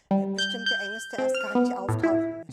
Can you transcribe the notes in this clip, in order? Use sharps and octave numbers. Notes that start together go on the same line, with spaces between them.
G3
G6
G6
C4
F6
B3
A2
E4